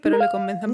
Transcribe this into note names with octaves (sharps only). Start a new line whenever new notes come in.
D#4
A#4
F5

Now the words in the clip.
pero le convencen